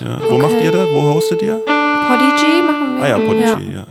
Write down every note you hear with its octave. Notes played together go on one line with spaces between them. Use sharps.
A4
D4
A3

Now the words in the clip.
Ja. Wo Okay. macht ihr da? Wo hostet ihr? Podigy machen wir. Ah ja, Podigy, ja.